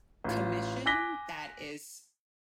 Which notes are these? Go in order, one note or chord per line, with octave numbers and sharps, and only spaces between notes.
A1 F4
G#5 D6 F#6 A#6 B6 G7